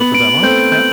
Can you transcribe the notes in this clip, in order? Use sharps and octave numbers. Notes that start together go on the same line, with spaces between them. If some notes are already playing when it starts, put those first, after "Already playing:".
Already playing: B3 F#7
B3 D7
A3 C4 G6
G6